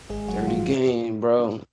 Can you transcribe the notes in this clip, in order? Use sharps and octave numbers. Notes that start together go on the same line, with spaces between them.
G#1 G#3 G#4
F#3 F#4
G#2 D#3
F3 F4